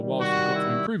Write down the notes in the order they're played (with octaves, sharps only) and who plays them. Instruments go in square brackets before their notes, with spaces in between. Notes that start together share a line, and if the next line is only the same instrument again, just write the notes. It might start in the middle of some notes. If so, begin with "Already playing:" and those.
Already playing: [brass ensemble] C3 D#3 G3
F#4
E4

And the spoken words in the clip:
whilst has got to improve